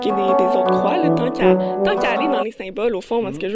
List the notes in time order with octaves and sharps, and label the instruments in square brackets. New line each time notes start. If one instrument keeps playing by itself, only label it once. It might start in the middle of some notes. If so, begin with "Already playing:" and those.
Already playing: [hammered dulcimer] B3
A3 C#4
A3 C#4
[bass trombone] F#3 [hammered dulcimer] B3 D4
[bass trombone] E3
F#3
G3
[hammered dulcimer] A3
G3 B3
A3 C#4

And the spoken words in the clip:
qui est des, des autres croix. Là, tant qu'à tant qu'à aller dans les symboles, au fond, moi ce que je